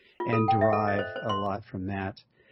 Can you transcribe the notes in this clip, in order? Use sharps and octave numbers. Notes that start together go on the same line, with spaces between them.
F4
A4
G5
E5
A4
D#5
C5
C5
C6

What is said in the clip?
and derive a lot from that.